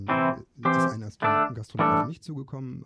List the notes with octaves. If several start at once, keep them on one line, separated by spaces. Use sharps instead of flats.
C3 E3 C4 E4
E3 C4 G4 C5
D3 A3 D4 A4
A2 E3 G3 D4 A4